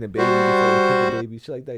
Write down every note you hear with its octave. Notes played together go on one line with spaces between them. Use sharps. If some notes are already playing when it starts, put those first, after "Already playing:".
G3 F#4 C5